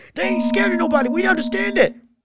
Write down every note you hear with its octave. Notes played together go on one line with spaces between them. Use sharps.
A#3 B3 D#5